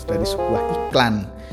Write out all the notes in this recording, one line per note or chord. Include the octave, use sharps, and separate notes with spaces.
E3
G3
F3 G#4
A#3
A#3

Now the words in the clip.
dari sebuah iklan.